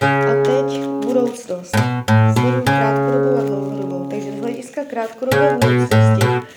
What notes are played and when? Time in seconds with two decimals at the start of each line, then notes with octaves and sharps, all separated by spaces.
0.01 C#3
1.73 A2
1.77 B2
2.08 A2
2.36 B2
2.67 C#3
5.32 C#3
5.62 B2
5.91 A2
6.21 B2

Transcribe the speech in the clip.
a teď budoucnost. Sleduju krátkodobou a dlouhodobou, takže z hlediska krátkodobé budoucnosti